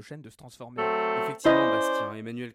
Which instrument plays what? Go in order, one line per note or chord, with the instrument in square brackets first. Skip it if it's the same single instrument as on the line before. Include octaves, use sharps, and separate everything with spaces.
[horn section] F#3 A3 C4
[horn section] C#4 C5 D5 [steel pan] E4 D#5